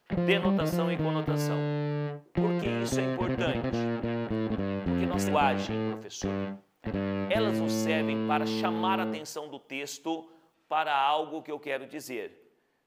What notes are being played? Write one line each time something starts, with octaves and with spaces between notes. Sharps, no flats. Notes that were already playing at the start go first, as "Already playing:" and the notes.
G3
F3
G3
D#3
F3
D#3
D3
F3
A#2
C3
A#2
C3
A#2
C3
A#2
C3
A#2
A#2
A2
A2
G2
F2
G2
G2
A2
G2
A2
G2
A2